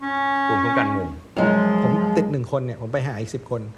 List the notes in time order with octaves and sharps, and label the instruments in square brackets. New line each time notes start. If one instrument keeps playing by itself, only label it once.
[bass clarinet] C#4
[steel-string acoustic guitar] F#2 G#3 [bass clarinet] F3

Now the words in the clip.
ภูมิคุ้มกันหมู่ผมติดหนึ่งคนเนี่ยผมไปหาอีกสิบคน